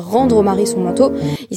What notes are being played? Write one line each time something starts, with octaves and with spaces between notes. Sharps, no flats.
E2 A#3
A#3
E2 C#4
D3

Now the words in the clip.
rendre au mari son manteau il